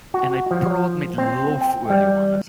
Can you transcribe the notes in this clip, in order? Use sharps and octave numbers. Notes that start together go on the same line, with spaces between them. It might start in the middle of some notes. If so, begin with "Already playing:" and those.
F#4
F3
C4
G5
G3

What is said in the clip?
en hy praat met lof oor Johannes.